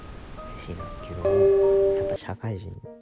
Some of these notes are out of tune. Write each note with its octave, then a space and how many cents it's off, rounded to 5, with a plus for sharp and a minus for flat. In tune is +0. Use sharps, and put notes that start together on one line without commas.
G4 +0 D5 +0